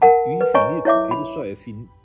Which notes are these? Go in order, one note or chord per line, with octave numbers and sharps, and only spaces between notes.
A#4 F#5 A5
B4
C#5 D#5 G#5 A#5 C#6
E4 C#5 E5 D6
B5